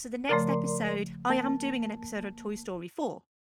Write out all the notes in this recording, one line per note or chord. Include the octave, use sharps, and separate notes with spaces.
C#3 F3 A3 A#4 D5 C6
A#3 A5